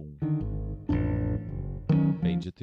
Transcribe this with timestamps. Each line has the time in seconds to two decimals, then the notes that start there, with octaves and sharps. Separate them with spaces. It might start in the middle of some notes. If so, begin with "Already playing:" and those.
0.22 D3 D#3
0.41 G#1
0.89 A1 F2 A2 D4
1.49 F#1
1.89 D#3 F#3 A3 C#4
2.22 F3